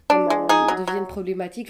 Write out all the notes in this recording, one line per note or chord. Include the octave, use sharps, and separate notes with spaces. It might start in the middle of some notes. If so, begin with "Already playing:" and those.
D4
G#3
D#4 G#4
F#3
F#3